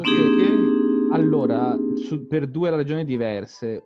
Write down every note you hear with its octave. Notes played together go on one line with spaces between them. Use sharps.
A#3 C4 D4 D#4 G4 G#4